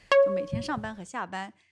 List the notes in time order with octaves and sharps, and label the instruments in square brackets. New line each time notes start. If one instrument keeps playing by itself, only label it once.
[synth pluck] C#5